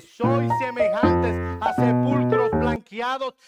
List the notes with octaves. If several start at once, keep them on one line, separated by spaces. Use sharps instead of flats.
A#2
A#5
D#5
F2
F#5
B2
B2
A4
D#2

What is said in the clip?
sois semejantes a sepulcros blanqueados